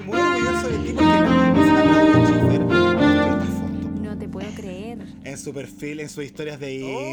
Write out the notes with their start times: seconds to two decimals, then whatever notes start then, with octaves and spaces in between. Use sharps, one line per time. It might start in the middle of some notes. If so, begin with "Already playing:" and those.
Already playing: G2 D3 G3
0.13 G2 D3 G3 F4
0.41 D#2 D3 A3
0.70 D#2 D3 A3
0.99 G1 F2 D3 F3 A3 D#4
1.27 G1 F2 D3 F3 A3 C4
1.56 A1 G2 D#3 G3 D4 D#4
1.84 A1 G2 D#3 G3 D4
2.13 A#1 A#2 G3 D4
2.42 A#1 A#2 G3 D4
2.71 F2 D#3 A3 C4 F4
2.99 F2 D#3 A3 C4 D4
3.28 G1 F2 D3 A3